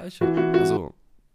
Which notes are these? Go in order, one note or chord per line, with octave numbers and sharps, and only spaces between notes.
E3 F#4
E3 F#4
F#4